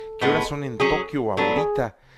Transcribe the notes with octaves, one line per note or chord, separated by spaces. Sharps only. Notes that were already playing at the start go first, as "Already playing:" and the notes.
Already playing: A4
A2 G#3 B3
F#3 C#4 G#4
F#3 B3 D4 A4
G#4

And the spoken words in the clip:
qué horas son en Tokio ahorita.